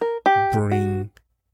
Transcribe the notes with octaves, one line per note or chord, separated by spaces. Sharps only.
A#4
G4
F#4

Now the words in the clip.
bring